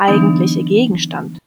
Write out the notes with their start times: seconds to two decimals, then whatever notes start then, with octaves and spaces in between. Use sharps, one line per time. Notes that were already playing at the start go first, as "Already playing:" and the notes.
0.08 D3 E3 F#3 B3 D4 D#4